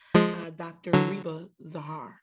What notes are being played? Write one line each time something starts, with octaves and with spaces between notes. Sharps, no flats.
F3 G#3
D3 F#3